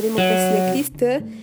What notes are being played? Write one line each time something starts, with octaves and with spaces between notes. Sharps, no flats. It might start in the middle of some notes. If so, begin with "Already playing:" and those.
F#3